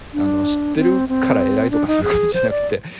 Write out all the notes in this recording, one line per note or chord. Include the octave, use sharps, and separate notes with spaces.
D4
C4
C4
D4
D#4
G#4
C5
D5